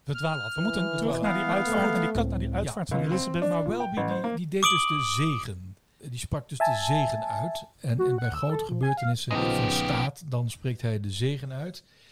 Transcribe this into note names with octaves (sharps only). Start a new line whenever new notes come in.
F6
E3
B3 F5
A3
C#2 A2 C4
C#2
C4
D4
A#2
G5
A1
C5
A#3
D6 D#6 D7 F#7
E5 G#5 A5
F#4
F#5
E6
A4
F3
G#5
F5
A#1 C#3 F3 G#3 B3 D#4 G4 D#6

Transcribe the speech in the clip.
We dwalen af. We moeten terug naar die uitvaart, naar die kat, naar die uitvaart van Elizabeth. Maar Welby die, die deed dus de zegen. Die sprak dus de zegen uit. En, en bij grote gebeurtenissen van staat, dan spreekt hij de zegen uit.